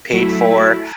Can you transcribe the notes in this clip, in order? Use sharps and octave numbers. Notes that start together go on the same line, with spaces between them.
F#3 A3 E4 F#4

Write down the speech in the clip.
paid for?